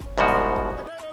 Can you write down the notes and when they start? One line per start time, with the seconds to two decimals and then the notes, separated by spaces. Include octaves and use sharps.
0.18 C2 G#2 B2 F3 F#4